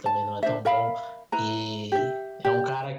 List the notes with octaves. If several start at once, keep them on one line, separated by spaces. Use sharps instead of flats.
A5
D4 C5 E5
A#4 E5 F5 B5
E4 B4 A#5
G4 E5
G4